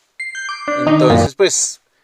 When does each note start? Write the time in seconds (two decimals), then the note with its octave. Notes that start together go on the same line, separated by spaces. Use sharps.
0.20 C7
0.35 G6
0.49 D6
0.68 D4
0.87 D#3 D#4
1.10 F#2 A#2